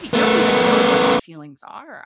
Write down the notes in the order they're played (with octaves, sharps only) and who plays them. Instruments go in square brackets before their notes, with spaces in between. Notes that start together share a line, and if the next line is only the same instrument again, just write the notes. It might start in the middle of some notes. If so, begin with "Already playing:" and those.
[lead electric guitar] A3 B3